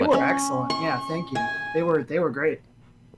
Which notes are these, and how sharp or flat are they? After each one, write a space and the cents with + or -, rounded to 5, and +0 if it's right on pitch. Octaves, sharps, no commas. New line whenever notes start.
C#4 -5
C#6 -35
G#5 +0